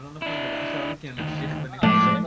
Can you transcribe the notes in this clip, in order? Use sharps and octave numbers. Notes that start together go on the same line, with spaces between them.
D4 E4
D2 D#3
A2 F3 G#3 A3 D4